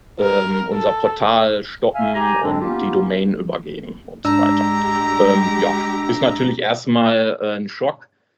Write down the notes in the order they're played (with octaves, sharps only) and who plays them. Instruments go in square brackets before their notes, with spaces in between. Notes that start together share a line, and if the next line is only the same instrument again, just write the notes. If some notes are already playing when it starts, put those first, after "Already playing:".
[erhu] A#4
A4
[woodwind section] E5 F5 G#5
G4 G#5 A#5
F2 G#2 D3 G#3 C4 D4
A#3 B3 C#4 D#4 F4 G4
[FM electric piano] G#2 D4 E6 [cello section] G#3 G4 [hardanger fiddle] A#5